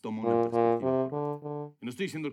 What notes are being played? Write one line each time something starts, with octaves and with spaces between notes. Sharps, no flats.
A#2
A#2
C3
D3
D3